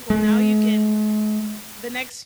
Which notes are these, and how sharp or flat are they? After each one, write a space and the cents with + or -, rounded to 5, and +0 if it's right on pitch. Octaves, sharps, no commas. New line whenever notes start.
G#3 +45